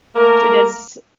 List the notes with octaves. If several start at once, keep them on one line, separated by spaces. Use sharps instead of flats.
A3 A#3 A#4